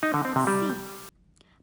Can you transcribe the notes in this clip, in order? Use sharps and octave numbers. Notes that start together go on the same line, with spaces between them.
D#4
D3
C4
C3
G3